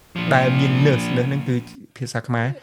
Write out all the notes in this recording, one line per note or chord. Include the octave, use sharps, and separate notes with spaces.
A#2 F3